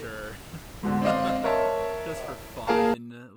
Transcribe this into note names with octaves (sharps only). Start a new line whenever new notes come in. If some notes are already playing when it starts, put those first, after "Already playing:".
G#2 B2 D3
C4 D4 D5 D#5 F5
A#4 C#5 E5 A5
A#3 G#4 A#4 F5 A5